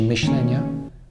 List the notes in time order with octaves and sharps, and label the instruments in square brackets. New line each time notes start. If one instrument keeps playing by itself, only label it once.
[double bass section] A1 C#4 [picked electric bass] D#3 A#3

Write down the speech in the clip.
myślenia